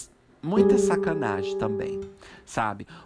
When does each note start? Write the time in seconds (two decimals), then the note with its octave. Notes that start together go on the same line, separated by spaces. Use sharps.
0.56 G3 G#4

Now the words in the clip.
muita sacanagem também, sabe?